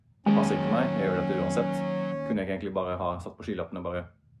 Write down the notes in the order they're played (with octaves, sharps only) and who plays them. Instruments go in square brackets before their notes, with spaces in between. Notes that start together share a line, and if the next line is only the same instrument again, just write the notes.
[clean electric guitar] D#2 [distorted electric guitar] F#3 A5 [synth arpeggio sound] G#3 [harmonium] C#4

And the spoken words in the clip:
Det passer ikke for meg, jeg gjør dette uansett. Kunne jeg ikke egentlig bare ha satt på skylappene og bare